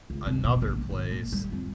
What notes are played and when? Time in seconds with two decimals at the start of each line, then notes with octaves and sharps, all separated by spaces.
0.10 C#2
0.26 C3
0.44 B2
0.62 A#1
0.90 G#1
1.11 A#2
1.32 G3
1.52 F2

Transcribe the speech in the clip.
another place